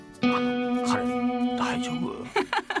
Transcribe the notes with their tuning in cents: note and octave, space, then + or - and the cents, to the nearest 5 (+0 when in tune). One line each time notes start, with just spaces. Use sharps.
B3 -5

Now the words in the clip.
あの彼大丈夫？